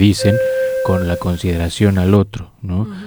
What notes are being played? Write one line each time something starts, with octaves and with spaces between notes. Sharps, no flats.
C5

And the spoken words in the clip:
dicen con la consideración al otro, ¿no?